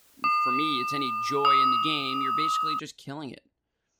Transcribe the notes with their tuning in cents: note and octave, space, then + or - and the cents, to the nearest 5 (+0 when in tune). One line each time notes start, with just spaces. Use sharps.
D#6 -45
D#6 +35